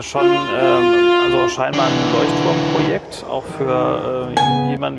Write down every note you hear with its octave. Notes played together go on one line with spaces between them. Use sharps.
F4
F4
D3 E3
D#3
C#3 B3 G#5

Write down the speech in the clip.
schon ähm, also scheinbar ein Leuchtturmprojekt, auch für äh, jemanden